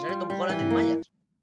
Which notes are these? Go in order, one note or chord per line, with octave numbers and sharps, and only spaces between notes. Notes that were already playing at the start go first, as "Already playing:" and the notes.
Already playing: F4
G3
G3
E3
A#3